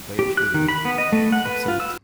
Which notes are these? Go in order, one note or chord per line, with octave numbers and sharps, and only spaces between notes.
G4
F#6
D#3
B5
B3
D#5
A3
F#5
B4
F4
E6